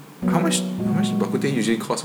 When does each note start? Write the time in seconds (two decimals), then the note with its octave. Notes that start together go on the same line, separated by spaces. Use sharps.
0.22 F#3 A#3 B3
0.78 A#2 G#3 F#4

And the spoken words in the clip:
how much? How much bakute usually cost?